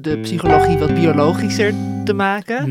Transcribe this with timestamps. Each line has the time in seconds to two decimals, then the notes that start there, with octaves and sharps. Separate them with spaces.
0.11 A2
0.45 F#1 G4 F#5
0.89 G#2 G3 C4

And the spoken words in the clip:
de psychologie wat biologischer te maken.